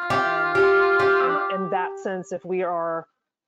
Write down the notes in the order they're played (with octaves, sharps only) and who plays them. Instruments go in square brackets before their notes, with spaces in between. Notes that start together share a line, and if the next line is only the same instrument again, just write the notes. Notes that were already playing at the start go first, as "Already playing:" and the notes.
Already playing: [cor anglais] F4
[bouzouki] G4
G4
G4
[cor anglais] C4
D4
F4